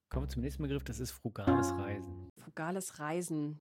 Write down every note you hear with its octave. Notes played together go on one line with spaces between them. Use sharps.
C2
F#2 C#4 F4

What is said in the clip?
Kommen wir zum nächsten Begriff, das ist frugales Reisen. Frugales Reisen.